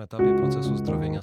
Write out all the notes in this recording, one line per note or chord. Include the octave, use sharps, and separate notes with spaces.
C#2 F#4
C#3
C#2
D#2